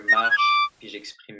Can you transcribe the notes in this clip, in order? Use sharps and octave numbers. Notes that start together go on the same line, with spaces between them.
A#6
D#6
F#6
G#6
D6